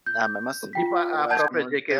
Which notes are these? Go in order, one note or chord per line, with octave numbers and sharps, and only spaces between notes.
G6
F4 G5 B6
F#5 A5 G6 G#6